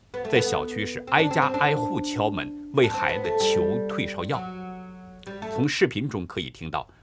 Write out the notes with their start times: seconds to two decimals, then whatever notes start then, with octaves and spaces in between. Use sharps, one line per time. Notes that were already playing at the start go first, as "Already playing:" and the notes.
0.14 B3
0.25 A3
0.35 B3
1.07 C4
1.19 D4
1.31 C4
1.42 C4
1.54 D4
2.84 D4
2.94 C4
3.09 B3
3.25 A3
3.40 G3
4.33 F#3
5.27 G3
5.42 A3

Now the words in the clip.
在小区是挨家挨户敲门为孩子求退烧药，从视频中可以听到，